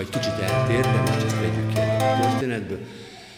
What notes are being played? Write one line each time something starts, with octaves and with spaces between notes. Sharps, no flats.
A2 E3
C3
C3
D3
F3
A3
C4
A#3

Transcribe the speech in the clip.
egy kicsit eltér, de most ezt vegyük ki ebből a történetből.